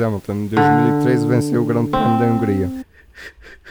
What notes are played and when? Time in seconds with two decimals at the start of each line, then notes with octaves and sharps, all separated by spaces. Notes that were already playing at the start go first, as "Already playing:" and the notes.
0.57 D3
1.93 C4